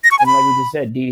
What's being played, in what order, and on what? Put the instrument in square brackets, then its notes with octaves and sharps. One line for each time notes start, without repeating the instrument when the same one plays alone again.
[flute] A#6
C#6
G#5
B5